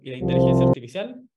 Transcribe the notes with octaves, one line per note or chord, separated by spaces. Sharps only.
C2 C3 F3 C4